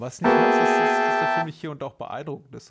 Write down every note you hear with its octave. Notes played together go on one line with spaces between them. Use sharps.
A#3 B3 F#4 G#4 E5 G5 A5